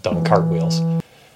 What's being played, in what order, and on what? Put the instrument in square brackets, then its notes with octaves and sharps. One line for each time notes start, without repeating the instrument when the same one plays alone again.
[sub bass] E3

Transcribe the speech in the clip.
done cartwheels.